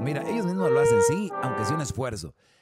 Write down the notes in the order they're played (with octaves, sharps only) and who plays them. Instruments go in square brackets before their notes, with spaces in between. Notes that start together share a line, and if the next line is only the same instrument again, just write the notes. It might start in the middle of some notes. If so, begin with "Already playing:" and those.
Already playing: [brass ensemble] G2 E3 A3 C4
A#4
A#4
E2 C3 G3 D4 G4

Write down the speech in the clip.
Mira, ellos mismos lo hacen, sí, aunque sea un esfuerzo.